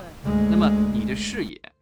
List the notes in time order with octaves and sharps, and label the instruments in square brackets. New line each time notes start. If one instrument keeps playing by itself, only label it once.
[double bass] D2 G#3